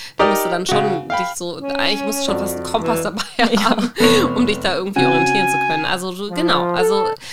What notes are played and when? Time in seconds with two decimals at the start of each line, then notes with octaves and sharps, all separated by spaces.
0.19 D#4 G4 A#4 D5 D#5
0.69 C#3 F#4
1.10 F5 G5 B5
1.60 C#4
1.87 C#5
2.28 F2 F#4 D5
2.78 E3
4.00 F1 E2 B3 C#5 F7
4.96 C#3 C4 F#4 G#5
6.30 F3
6.78 A4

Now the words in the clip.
da musst du dann schon dich so, eigentlich musst du schon fast einen Kompass dabei haben, um dich da irgendwie orientieren zu können. Also du, genau, also